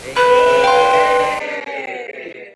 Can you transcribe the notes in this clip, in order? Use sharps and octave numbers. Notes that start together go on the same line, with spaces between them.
B4 B5
G5 C6